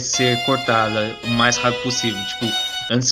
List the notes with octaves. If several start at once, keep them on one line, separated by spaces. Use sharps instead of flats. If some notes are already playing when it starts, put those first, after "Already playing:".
F5
G#4
D#5
B3
F#5
F#5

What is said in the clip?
ser cortada o mais rápido possível. Tipo, antes